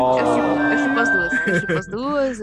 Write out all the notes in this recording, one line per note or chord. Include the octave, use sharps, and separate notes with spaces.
A#5 F6
G6